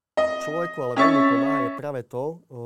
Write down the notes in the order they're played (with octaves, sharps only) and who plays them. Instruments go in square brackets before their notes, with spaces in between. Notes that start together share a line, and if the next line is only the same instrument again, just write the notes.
[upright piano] D#5
C#4 E5 C#6 A6